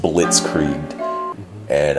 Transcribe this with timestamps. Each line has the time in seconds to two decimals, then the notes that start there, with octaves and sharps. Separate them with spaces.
0.23 F3 G#3 A3 C#4 D4 F4 G4 C#5
0.66 A#3
0.99 F#4 E5 F5 C6